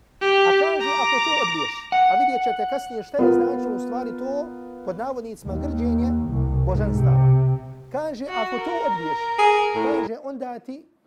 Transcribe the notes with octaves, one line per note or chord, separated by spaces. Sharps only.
G4
A#5 D6
F#5
B3 F4 A#4
D#2
C2
G#2
C3
F#4
A#4
G#4
A2